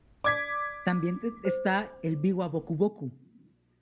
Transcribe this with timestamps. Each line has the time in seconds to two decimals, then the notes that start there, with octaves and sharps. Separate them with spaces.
0.24 D5 D6 G#6 B6
1.45 C5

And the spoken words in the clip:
También está el Biwa Boku Boku.